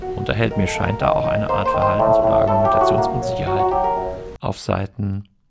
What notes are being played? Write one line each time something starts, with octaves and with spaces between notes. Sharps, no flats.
A#3 F#4
D#3
D#3 A#4
A4
A#3
A#4
D#3
D#4
A#3 C5
C5
D#3
C5
A2
A2
A2 A4
G4
A2
F#4
A#3
F#3
F#3 F#4
F#4
F#3 G4
A#4
F#2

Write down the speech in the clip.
unterhält. Mir scheint da auch eine Art Verhaltens- oder Argumentationsunsicherheit auf Seiten